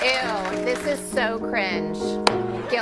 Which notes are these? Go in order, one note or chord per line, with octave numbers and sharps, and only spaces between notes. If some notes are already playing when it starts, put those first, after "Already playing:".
F#3 D#4 G#4
F#3 D#4 G#4
F#3 D#4 G#4
G#3 D#4 F#4 A#4
G#3 D#4 F#4 A#4
G#3 D#4 F#4 A#4
G#3 D#4 F#4 A#4
A#2 G#3 F#4 A#4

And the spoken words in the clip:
Ew, this is so cringe.